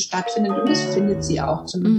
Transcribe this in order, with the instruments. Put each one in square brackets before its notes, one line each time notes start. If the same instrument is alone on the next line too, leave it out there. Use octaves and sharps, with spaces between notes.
[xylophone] A#4 F5
C#5 A5 D#6
[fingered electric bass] D3 A3 [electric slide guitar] F#4 [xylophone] F#7
[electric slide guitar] E2 [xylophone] C#5
[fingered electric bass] G#1 D#2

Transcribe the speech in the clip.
stattfindet. Und das findet sie auch zu einem mhm.